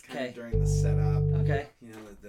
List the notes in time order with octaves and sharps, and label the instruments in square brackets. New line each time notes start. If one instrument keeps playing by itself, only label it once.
[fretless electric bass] G1 [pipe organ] D3